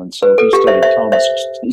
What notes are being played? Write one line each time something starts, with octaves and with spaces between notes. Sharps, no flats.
B4
A4
G4
C5 E5
C5 E5
C5 E5